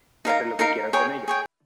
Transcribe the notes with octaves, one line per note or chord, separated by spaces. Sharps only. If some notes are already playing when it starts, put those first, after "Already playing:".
D#4 A#4 F5 A#5
D#4 A#4 F5 A#5
G#4 C#5 G5
G#4 C#5 G5